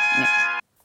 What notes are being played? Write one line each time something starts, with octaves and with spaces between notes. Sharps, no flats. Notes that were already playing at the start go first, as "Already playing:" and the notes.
Already playing: B3 F4 G#5